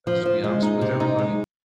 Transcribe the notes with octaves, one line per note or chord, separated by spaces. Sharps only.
F3
F3
G#3
D#4
C3
D#4
G#3